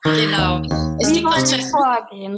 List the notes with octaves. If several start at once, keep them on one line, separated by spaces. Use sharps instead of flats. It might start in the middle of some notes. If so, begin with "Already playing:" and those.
D#3
D#2
D#2
G#3
C3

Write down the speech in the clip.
genau. Es Wie wollen wir vorgehen?